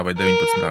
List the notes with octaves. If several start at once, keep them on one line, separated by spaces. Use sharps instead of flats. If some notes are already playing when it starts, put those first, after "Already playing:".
A#4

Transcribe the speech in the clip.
vai 19.